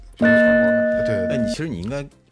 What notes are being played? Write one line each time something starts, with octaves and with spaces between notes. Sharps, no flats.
A#3 D#5 F#6 A6